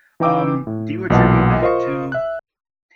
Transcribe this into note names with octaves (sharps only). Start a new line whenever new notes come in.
E3 D#4 B4 G5 D6 E6
A2
B1 A#2 E3 D#5 F#5 A5
F4 A#4 C5 D#5 F5 C#6
E5 F#6